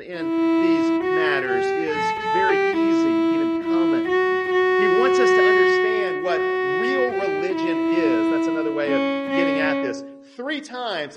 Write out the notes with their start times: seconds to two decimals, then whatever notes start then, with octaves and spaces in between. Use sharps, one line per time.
0.18 E4
1.04 F#4
1.48 G4
1.91 A4
2.20 A4
2.49 G4
2.77 E4
3.64 E4
4.09 F#4
4.51 F#4
6.25 F#4
7.12 G4
7.56 E4
8.86 C#4
9.30 C#4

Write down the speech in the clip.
in these matters is very easy, even common. He wants us to understand what real religion is. That's another way of getting at this. Three times